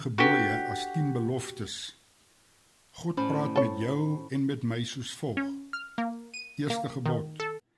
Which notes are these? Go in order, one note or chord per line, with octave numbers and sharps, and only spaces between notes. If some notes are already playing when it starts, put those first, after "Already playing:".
D4 F#4 G4 A4 B4
A2 C#4 C5 B5
A4 C#5
C#4
F6
A#3
D#7
A#3
D#3
A4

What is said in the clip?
gebooie as 10 beloftes. God praat met jou en met my soos volg. Eerste gebod: